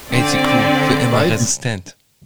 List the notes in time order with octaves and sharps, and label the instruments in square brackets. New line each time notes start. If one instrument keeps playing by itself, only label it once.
[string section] D3 C4 D5